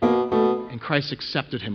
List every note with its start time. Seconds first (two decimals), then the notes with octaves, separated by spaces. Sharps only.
0.02 B2 A#3
0.32 B2 A3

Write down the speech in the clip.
and Christ accepted him.